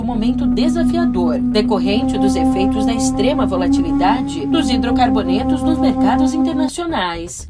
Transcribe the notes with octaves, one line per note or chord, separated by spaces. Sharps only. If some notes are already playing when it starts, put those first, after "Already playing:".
B3
C4
C#4
C#4
C4